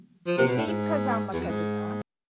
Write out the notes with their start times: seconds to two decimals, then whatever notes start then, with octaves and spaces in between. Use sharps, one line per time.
0.27 F3
0.37 C3
0.47 B2
0.57 A2
0.67 G#2
1.33 E2
1.40 F2
1.48 G#2